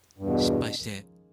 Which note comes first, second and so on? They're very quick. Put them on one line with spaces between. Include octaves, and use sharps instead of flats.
G2 E2 B2